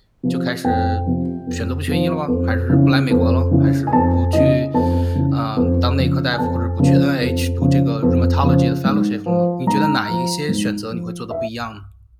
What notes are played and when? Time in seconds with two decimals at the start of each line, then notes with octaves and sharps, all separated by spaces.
0.23 C3 F3
0.64 F2 G5
1.06 C3 F3
1.47 F2
1.88 C3 F3
2.28 F2
2.70 C#3 E3
3.10 F2
3.51 C#3 E3
3.87 G#5
3.93 F2 A5
4.33 C#3 E3 D#5
4.74 F2 A5
5.15 C#3 E3
5.57 F2
5.98 C#3 F3
6.33 G#5
6.38 F2 A5
6.80 C#3 F3
7.21 F2
7.61 C#3 F3
8.02 F2
8.43 C#3 F3
8.85 G#2
9.26 F3
9.67 G#2 A#5
10.08 F3
10.48 G#2
10.90 F3
11.31 E5